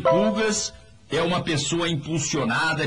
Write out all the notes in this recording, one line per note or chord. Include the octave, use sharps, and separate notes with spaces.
C5 E5 B5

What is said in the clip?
pulgas é uma pessoa impulsionada